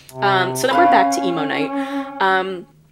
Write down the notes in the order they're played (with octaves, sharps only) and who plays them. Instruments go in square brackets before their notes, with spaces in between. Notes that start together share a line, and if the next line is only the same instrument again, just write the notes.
[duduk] C3
[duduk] C#4 [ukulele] B4 F5 B5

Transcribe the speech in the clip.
Um, so then we're back to emo night. Um,